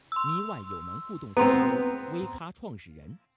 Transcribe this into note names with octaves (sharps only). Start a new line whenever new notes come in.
C6 E6
B3 C4 A#5 C6